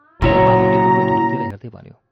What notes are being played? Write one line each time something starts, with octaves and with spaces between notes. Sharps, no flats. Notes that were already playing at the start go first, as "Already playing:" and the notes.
A#2 C#3 F#3 E4 C#5 A#5